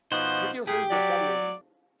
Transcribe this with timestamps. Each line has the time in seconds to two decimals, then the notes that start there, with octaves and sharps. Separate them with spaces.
0.12 B2 F3 D#4 C5 F#5
0.67 A2 G4 G#4
0.91 F#3 D5